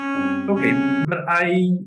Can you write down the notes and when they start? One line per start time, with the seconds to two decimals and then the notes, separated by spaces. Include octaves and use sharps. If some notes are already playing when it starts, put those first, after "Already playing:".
Already playing: C#4
0.14 G2 G3 C4
0.55 C#2 C3 G3 C4 C#4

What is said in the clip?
Okay, but I